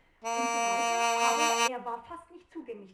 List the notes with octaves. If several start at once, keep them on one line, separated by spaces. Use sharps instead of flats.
A#3